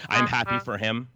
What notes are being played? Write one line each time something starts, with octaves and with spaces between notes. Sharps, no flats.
G#3
G3